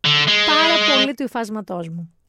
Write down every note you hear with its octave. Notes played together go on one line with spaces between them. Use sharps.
D3
G#3